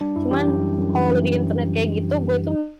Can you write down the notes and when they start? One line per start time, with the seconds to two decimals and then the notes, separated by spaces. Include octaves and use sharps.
0.01 G3 D4
0.16 F#2 E4
0.31 E3 G4
0.47 F#2
0.62 G3
0.78 F#2
0.94 E3
1.09 F#2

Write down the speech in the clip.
iya. Cuman kalau di internet kayak gitu gue tuh